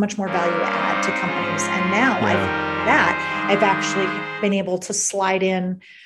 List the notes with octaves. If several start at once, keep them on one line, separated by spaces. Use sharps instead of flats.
G2 G3 A#3 C#4
C4 D#4
G#2 F3 G#3 C#4 F4
F2 D#3 G3 G4 A#4
G#4 C5
G2 D#3 G#3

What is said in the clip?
much more value add to companies. And now I Yeah. found that I've actually been able to slide in